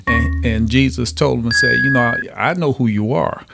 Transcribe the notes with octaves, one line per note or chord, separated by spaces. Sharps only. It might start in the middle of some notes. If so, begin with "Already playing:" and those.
D#2 C#6 A#6
G#6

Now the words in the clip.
And and jesus told him and said you know i, I know who you are.